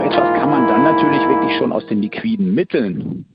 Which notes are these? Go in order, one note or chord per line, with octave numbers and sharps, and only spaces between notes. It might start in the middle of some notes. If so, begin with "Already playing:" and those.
Already playing: G#2 E3 A#3
F4
E4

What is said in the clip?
etwas kann man dann natürlich wirklich schon aus den liquiden Mitteln